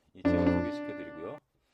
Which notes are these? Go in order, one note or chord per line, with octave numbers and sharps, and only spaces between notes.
F2 D4
D4